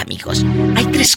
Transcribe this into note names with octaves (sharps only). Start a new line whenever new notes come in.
E2 B2 G3 D#4 F#4